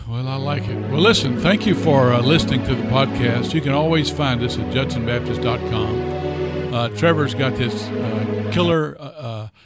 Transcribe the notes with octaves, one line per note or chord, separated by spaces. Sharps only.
G#2 F#3
A3
B3
C#4
B3
A3
E2 D3 F#3
B3
F#4
D4
G#2 G#3
B3
A3
B3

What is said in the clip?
Well, I like it. Well, listen, thank you for uh, listening to the podcast. You can always find us at judsonbaptist.com. Uh, Trevor's got this uh, killer uh, uh,